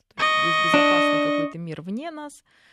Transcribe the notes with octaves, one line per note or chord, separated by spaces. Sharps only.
D#5 C#6
D4